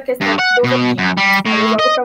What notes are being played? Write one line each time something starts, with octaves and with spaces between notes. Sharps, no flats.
G2
F#5
B2
F#2
G3
A2
D#5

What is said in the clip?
questão do verdinho. Aí eu jogo para